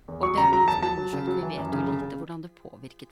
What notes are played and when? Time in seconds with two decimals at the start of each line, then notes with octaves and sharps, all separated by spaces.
0.08 E2
0.23 F#3 C#6
0.37 C#3 A#5
0.52 F#3 A#5
0.68 E2 A5
0.82 F#3 A5
0.97 F#3
1.13 C#3
1.27 F#3
1.42 E3
1.58 F#2
1.72 C#3
1.87 C#3
2.02 C#3